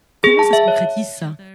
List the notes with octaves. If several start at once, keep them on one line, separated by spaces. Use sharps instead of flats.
G#4
A5
E5
C#5